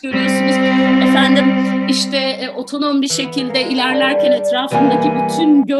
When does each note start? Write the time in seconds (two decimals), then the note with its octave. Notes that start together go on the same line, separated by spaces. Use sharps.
0.12 G3 C4
3.10 E3
3.24 B3
3.38 G#4
3.49 A#3
3.62 G#3
3.77 A#3
3.90 D4
4.02 G3
4.19 G3
4.71 G2 E3 G3 A#3 B3 G#5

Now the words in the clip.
görüyorsunuz. Efendim işte e, otonom bir şekilde ilerlerken etrafındaki bütün